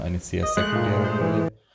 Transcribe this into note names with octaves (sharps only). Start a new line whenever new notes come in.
D#5
G#3 A3 F#6
A#2
C5
E3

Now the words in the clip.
eine sehr sekundäre Rolle.